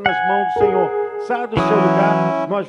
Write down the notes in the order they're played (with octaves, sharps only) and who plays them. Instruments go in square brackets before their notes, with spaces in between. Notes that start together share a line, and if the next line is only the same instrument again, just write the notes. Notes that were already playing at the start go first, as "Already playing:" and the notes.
[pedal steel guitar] F#5 G#5
[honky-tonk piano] G#4 A#4
[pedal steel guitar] E3 F#3 D#6 [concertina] C#4 E4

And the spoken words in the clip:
nas mãos do Senhor, saia do seu lugar, nós